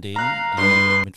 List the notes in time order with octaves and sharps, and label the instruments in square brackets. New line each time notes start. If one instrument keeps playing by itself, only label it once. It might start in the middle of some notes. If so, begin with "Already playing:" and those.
[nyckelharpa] F5 [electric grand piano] A#5 F#6
[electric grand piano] G2 [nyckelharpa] B4 C6